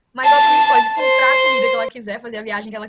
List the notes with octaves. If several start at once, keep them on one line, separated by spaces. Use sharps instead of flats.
A5
C5